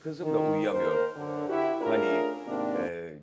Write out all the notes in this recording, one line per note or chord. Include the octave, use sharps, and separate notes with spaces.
D#3
D#2 A#4 C5
F#2 D3
E4 F#4 G4
A3 C#4 D4 F4 G#4 A#4
G#2 C3 D#3 A#3 C4 D4